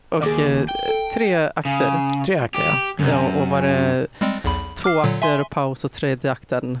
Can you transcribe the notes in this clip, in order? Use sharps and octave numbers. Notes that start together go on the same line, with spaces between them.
D#2 G#4 D6
G5
A4
C#3
G4
F#2
G3 G#3 C4
B1 E2 B5
D6 F6 C7
A#2 D3 F#3
E5 G#5 C6